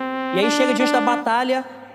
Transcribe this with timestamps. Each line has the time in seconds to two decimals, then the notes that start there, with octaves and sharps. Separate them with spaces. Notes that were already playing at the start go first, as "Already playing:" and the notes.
Already playing: C4
0.42 D4
0.80 D4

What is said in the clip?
E aí chega diante da batalha,